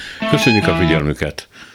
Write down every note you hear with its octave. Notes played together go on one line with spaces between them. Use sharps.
A3
G#5
E3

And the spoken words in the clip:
Köszönjük a figyelmüket.